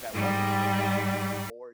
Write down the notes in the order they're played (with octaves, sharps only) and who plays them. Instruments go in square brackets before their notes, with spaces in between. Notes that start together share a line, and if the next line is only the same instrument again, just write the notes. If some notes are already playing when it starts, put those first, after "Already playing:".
[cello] G#2 G3